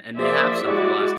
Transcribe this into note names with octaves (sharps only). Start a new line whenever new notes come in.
F3 A#3 G#4 C5 D5 E5
G3 G#3 E4 F#4 D5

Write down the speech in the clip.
and they have suffered the last